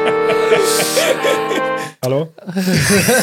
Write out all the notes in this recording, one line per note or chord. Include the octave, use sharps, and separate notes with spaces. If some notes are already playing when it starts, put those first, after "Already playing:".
Already playing: D#3 G3 A#3 A4
D#3 G3 A#3
D#3 A3 C4 A4
C5